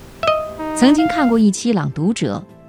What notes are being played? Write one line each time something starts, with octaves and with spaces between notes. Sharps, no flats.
D#5 E5
D#4
F5